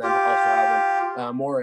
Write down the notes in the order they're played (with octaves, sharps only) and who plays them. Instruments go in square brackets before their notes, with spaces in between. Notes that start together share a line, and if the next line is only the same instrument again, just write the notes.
[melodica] F4 G4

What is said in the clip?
then also having uh, more